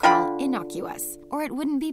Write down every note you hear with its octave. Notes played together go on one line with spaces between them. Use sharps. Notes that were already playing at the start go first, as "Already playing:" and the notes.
D3 F4 G5 B5